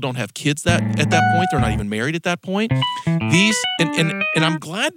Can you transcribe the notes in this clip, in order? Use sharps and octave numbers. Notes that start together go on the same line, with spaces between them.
A2 G3
F#5
C#2 A2
C3
B5
E3
A2
E4
B4
F#5
D4
G3
D#5
D#4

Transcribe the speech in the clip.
don't have kids that at that point. They're not even married at that point. These and and and I'm glad